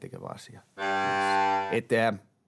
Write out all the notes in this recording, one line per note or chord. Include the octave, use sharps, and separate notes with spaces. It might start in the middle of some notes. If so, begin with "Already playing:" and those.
G2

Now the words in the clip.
tekevä asia niissä? Että